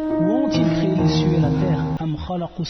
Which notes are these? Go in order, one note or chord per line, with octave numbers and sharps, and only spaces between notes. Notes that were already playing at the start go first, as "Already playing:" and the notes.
Already playing: D#4
D#4
E3
D#2
C2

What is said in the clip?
Ou ont-ils créé les cieux et la terre?